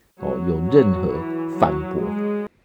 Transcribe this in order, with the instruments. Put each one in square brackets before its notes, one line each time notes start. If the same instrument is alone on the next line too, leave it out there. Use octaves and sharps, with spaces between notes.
[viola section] F#3
F#3
E3
F#3
G#3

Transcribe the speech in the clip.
哦有任何反驳。